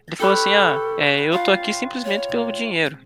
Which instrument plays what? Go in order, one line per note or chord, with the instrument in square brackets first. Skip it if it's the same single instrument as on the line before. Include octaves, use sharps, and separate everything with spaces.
[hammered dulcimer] G4 B4 C#5 [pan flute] A4
[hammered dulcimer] F4 [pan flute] F5
[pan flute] C#5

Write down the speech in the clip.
Ele falou assim: ah, é, eu tô aqui simplesmente pelo dinheiro.